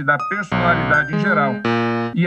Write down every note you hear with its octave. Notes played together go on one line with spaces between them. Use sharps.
D#6
B1
G6
G#3
A#2